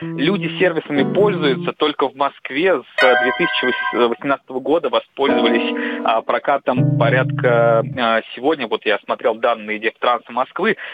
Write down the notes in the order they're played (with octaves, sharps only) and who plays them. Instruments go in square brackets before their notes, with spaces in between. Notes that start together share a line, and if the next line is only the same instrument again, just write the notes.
[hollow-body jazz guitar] E3
D3 G3 A3 B3 F#4
D3 F3
[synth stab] D#5 F#5 [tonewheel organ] B5 C6 G6
[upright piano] A#3 B3 D4 D#5 E5 F#5
[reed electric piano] C3 D#3 D4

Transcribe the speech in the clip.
Люди сервисами пользуются. Только в Москве с 2018 года воспользовались а, прокатом порядка а, сегодня, вот я смотрел данные Дептранса Москвы,